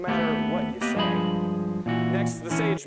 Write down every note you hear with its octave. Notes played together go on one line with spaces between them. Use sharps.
D#2 A3 B3 G4
A#3 B3 G4 B4 D#5
G2 F3 G#3 G#4 B5
A#2 E3 F#4
D3 E3 C#4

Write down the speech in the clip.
matter what you say. Next, the sage